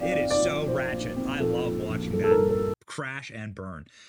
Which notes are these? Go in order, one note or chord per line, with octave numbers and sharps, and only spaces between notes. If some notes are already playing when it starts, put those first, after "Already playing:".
Already playing: F3 C4 D5 F5 G5
D5
C4
D5
F3
D5
F3 C5
A#1
C4
F3 A4
A#2
A#1
G2 A4
A4
A#4
G2
A#4